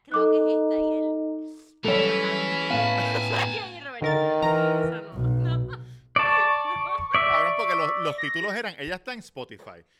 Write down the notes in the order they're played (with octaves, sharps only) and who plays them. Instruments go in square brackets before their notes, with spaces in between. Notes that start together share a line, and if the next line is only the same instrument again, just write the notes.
[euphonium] D#4 [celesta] A4 D6 F#6
[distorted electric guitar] E3 [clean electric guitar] F#3 G3 A3 [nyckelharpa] C#4 B5 [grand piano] A4 C#5
[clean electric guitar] A2 B3 [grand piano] F5 [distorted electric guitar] G#5 A5
[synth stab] D3 A#4 A6 [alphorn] D#3
[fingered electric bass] E3 [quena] A#4 [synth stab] A#5
[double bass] B1
[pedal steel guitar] D5 A5 [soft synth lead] C#6
[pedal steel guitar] D5 E5
[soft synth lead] A#6